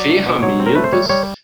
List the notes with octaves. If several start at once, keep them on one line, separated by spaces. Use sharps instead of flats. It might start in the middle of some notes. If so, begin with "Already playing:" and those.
Already playing: F#3 D5
A3
B2
F#3 C#5
C4
A#4
A3 B4
C5
G3 C#5
G3 C#5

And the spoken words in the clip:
ferramentas